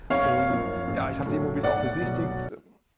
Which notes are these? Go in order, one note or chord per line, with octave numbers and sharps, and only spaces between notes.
F#1 C#5 F5
F#2 F3
A1
A2 F#3
B1 D5 F#5
B2 F#3